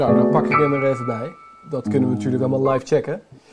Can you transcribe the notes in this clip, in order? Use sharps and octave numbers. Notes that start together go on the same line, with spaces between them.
A3 B3 C4 F#4 G#4 D5
D6 E6 B6 C#7 D7
G#2
B4 C6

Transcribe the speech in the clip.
nou, daar pak ik hem er even bij. Dat kunnen we natuurlijk allemaal live checken.